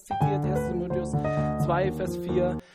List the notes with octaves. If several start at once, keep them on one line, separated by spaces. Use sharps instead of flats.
G5
D3 G#5
D2
B4
F3
D2 C5
D3
D#5
D2
D3
D#2
F3
D#2